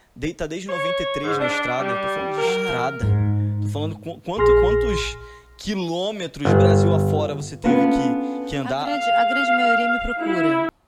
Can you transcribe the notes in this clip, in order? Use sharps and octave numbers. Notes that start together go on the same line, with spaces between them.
C#5
G#2
D4
G3
A#4
G#2
A#1 G#4 C6 F6 A#6
G1
B3 C#4 D4 F4 A4 B4
F5
E4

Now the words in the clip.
Tá desde 93 na estrada. Eu tô falando de Aham. estrada. Tô falando quanto, quantos quilômetros Brasil afora você teve que, que andar. A grande, a grande maioria me procura